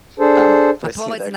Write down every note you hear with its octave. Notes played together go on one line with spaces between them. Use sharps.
D4 G#4 A4 C5